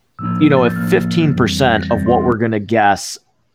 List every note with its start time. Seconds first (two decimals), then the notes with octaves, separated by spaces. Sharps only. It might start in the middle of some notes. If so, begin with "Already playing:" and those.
0.19 A2 F3 A#3 D4 E6
0.57 A6
0.66 G6
0.76 A2 F3 A#3 D4 F6
1.32 F2 E3 G3 C4
1.75 A#6
1.82 A6
1.89 F2 E3 G3 C4 G6
2.06 C6